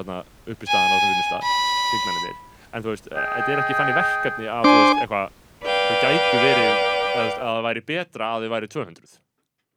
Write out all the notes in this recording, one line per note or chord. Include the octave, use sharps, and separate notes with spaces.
G#5
B5
G#4 D#5 G5
D4 C5 G#5 D6
B4 D5 F5 G5